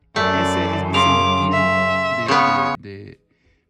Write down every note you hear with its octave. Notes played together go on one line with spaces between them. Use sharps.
F#2 A3 D5
C#3 C6 D6 F7
E5
C#3 B3 C#5